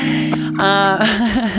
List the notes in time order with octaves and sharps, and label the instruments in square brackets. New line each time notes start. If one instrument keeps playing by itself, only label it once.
[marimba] D#3 A3 B3 D#4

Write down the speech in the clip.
Uh,